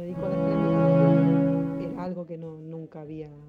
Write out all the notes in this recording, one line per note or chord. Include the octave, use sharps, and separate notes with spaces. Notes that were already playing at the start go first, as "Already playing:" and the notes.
C#2 E3 C#4